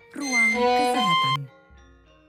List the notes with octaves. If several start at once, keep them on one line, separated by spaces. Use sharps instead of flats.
C7
B3
C6